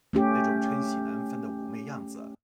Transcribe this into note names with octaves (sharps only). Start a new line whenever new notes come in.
A3 C#4 G4